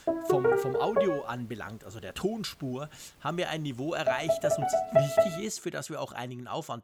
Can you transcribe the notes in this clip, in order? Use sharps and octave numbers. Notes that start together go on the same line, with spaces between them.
E4
F#4
A#4
G4
A#4
C#5
E5
E5
D5
E5
F#5
E5
E5
E5